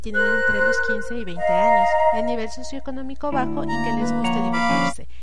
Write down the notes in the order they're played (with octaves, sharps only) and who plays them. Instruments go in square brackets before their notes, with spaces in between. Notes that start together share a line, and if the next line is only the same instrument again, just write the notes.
[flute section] A#4 C5 F#6
D#5 F5 A#5
[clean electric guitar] D2 E4
[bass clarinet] A#3 [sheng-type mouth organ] A#5
[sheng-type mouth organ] B4
[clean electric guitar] F3 F#5 A#5 [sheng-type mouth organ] C#5
[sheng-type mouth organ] F5 B5 D6
[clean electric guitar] D3 F3 C#4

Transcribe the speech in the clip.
tienen entre los 15 y 20 años, el nivel socioeconómico bajo y que les guste divertirse.